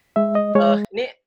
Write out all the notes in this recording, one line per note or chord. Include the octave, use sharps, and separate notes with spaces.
G#3 E5
D#5
G#3 C#5